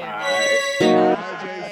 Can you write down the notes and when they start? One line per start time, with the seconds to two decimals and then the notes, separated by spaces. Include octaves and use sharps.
0.23 C#5 B6
0.81 F#3 A#3 D#4